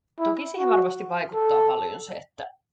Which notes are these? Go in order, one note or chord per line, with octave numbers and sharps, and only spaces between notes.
E4
F#4
A4